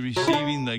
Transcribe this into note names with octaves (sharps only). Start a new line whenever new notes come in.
F#3
C#3
E4
D4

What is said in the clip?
receiving the